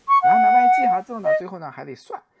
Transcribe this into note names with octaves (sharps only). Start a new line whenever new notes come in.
C#6
F#5
D#5